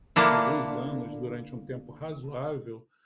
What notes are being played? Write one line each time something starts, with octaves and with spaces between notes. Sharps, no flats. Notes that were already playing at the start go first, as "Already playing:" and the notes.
D3 A#3 D4 E4